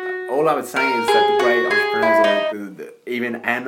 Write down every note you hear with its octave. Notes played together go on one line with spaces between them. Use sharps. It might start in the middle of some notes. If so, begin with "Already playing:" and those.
Already playing: F#4
A#4
G#4
F#4
G#4
E4
D#4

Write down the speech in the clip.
All I would say is that the great entrepreneurs, or the, the, the, even an